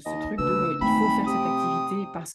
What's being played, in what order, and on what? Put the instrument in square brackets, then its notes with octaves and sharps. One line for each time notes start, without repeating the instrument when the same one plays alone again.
[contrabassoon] D#2 [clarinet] D#5
[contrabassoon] D2 [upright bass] C#3 A#3 [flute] B4 [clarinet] E6
[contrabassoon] G#1 [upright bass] A3 [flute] G5 [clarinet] B5
[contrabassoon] C3 [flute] G5 [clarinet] D#6